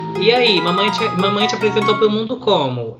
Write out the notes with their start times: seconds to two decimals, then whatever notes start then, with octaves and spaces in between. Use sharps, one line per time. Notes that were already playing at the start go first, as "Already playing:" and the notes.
Already playing: A#5
0.15 G#4
0.36 G#4
0.46 A#5
0.57 A#3 B5
0.67 D#6
0.77 A#3 B5
0.88 A#5
0.98 G#4 D#6
1.19 G#4 D#6
1.40 F#4 B5
1.61 C#4 A#5
1.82 C#4 C#6